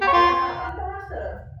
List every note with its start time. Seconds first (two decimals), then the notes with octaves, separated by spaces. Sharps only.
0.01 G4
0.07 C#5
0.13 F4